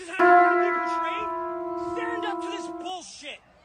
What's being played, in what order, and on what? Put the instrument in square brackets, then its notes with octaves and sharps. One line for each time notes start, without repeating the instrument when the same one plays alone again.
[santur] E4 F4